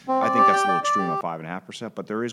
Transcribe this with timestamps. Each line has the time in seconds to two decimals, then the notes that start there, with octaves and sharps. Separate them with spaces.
0.08 C4
0.22 D5
0.37 G4
0.53 G5
0.68 D5
0.84 D5
0.99 G4